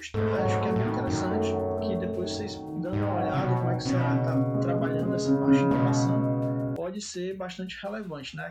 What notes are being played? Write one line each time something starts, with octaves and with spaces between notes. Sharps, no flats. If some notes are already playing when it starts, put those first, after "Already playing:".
G#2 A3
F#3
G#2
A3
A2
D#3
F#2 D#3
A3
F#3
A3
A3
D#3
D#3
D#3
G#2 D#3
F#3
C#3
B2 F#3
D#3
B2 C#4
C#3
C#3
G#3
G#3
G#3
C#3
C#3
B2 G#3